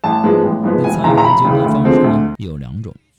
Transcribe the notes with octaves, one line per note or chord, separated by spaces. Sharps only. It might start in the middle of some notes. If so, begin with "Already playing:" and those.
A1 A5
G#2 F3 G#3 B3
A1
G#2 F3 G#3 B3
F1 G#5
D#2 C#3 E3 A#5
A#5
F1 B5
D#2 C#3 E3
D2
D3 F3 G#3 C4
D2